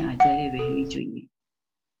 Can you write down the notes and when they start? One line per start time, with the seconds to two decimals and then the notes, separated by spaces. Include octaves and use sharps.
0.20 F#5
0.59 A4